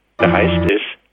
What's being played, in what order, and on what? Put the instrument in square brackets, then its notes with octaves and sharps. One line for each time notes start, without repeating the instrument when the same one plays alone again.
[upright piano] F2 E3 D5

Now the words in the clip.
Da heißt es,